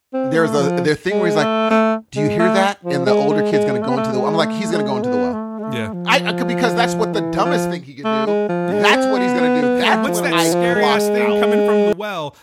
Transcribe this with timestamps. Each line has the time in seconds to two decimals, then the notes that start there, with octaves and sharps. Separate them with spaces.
0.13 C4
0.36 A3
0.59 F3
1.11 G#3
1.41 A3
1.70 A3
2.16 G#3
2.39 A3
2.85 F3
3.06 G#3
3.30 G#3
3.52 G#3
3.81 A3
3.89 B3
3.97 A3
4.12 G#3
4.42 A3
4.72 G#3
5.03 B3
5.33 A3
5.59 G#3
5.63 A3
5.93 F3
7.13 E3
7.44 F3
8.04 A3
8.27 G#3
8.49 F3
8.72 G#3
8.94 C4
9.17 B3
9.40 B3
9.62 B3
9.85 A3
10.07 F3
10.30 E3
10.53 F3
10.75 G#3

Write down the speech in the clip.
there's a their thing where he's like, "Do you hear that?" And the older kid's gonna go into the. I'm like, he's gonna go into the well. Yeah. I, I could because that's what the dumbest thing he could do. Yeah. That's what he's gonna do. Hey, what's when that I scary ass thing out. coming from the well?